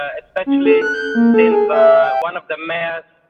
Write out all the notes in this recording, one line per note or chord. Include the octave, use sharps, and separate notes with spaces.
C#4
A4
F#6
G6
A#3
A4
G#4
E5
G5